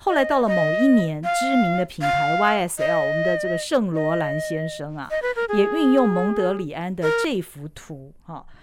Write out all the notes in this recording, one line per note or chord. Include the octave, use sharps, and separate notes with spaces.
D#5
D#5
F5
F5
D#5
D#5
D#5
B4
A#4
G#4
A#4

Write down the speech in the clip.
后来到了某一年，知名的品牌 YSL，我们的这个圣罗兰先生啊，也运用蒙德里安的这幅图，哈，